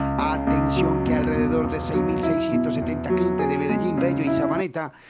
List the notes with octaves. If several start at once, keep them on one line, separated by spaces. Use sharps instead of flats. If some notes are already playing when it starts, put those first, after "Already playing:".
Already playing: C#2
C#3
C#2
F#3
E2
B2
E2
F#3
E4
B2
E2
F#3
G#4
G#3
C#3
E4